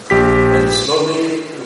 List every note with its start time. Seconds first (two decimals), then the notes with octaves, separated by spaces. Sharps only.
0.10 A#1 G4 B6